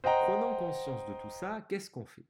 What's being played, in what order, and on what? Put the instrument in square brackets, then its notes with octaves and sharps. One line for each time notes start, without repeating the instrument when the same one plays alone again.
[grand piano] C5 D#5 F#5 G5 A#5